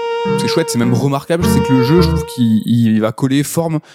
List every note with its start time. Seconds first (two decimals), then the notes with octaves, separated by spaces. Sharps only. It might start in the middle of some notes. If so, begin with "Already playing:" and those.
Already playing: A#4
0.25 C3 D#3 G3
0.83 B2 F#3 A3 C4
1.40 F2 C#3 F#3 A3 A#4
1.98 D#2 C#3 E3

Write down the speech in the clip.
c'est chouette, c'est même remarquable, c'est que le jeu, je trouve qu'il va coller forme